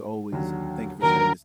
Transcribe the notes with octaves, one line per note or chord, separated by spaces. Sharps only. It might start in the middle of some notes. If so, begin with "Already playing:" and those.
D#2 D3 F#3
D#2 D3 F#3 A#4